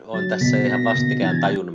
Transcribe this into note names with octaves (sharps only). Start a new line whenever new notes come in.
F#3 A6
B2 B6
A#3 A#6
B2
E3 A6
G#6
A6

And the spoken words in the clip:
oon tässä ihan vastikään tajunnut,